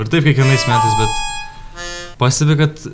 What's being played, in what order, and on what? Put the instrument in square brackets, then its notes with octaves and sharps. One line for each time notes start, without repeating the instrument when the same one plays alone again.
[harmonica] E4 D5
[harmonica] G#5 [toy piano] A5 D6
[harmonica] F3